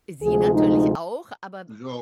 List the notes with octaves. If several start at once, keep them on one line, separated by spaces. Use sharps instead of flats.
D2 C3 F3 G#3 G#4
D#4